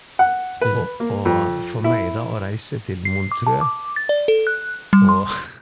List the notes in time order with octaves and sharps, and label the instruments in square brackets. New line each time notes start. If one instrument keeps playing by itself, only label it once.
[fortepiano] F#5
B4
A#3
F2
E4
[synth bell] C7
D6
A5
D6
A6
D5
A4
F#6
G3
C6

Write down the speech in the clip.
Stilig. Og, og for meg, da, å reise til Montreux og